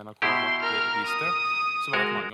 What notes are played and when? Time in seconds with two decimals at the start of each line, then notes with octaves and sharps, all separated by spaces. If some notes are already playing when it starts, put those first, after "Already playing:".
0.22 B2 E4 G4 C6
0.62 A#4 F6
1.06 D#6
1.93 G#3 F#4 A#4